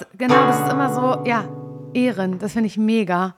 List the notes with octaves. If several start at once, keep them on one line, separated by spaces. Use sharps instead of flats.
B2 D3 B3 C#4 F#4 G#4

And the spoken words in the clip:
Ja. genau, das ist immer so, ja, Ehren. Das finde ich mega.